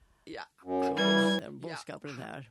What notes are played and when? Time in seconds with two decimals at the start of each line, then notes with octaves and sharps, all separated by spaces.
0.64 F#2
0.97 E3 G3 G#6